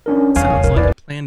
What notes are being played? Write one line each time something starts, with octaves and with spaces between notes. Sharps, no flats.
C#4 D4 A#4
E2 C#5 F5 G#5
F1
A2 C3 A#4
E2 E4 B4 D5